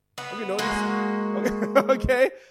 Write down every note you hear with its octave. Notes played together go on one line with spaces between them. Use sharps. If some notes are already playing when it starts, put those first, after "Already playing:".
B3
G#3 A#3 F#4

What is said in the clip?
Have you noticed? Okay.